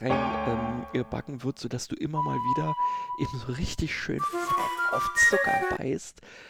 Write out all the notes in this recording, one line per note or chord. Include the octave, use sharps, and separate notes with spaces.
D2 C#5 G5 D6 C#7 D#7
B5
D6
F4
C#6
B5
F6
D6
A#6
C#5
G5
F#4